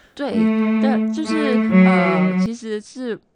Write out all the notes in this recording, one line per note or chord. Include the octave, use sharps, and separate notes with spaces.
A3
A3
F#3